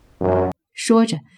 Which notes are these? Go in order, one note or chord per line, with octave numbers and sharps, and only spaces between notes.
F#2